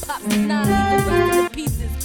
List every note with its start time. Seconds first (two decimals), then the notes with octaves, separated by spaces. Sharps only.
0.23 G#3
0.68 G4
1.11 F4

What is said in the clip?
Pops the nine, leave them in pieces.